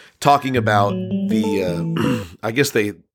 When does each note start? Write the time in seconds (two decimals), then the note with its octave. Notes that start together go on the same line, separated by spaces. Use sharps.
0.24 G#6
0.56 A2
0.90 F#3
1.11 G3
1.31 A3
1.44 A4
1.68 E3
2.04 B4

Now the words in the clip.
talking about the uh, I guess they